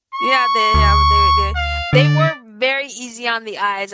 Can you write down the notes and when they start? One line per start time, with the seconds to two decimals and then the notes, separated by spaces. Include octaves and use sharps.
0.15 C#6
0.74 D2
1.56 F5
1.93 D3 D5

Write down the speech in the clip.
yeah, they, yeah, they, they, they were very easy on the eyes.